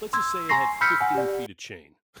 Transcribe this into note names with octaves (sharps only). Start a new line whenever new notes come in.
C6 E6 G#6
G#5 A#5 C6 C#6 A#6 C7
B5 E6 F6 G6 B6 C#7
F#5 G#5
G4 D5